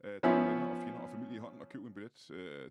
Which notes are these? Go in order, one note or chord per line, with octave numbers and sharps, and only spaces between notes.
F3 B3 C#4 E4